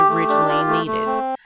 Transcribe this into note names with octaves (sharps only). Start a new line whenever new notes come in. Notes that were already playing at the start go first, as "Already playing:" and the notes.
Already playing: G4
A3
D4
F4
A3
A3
C4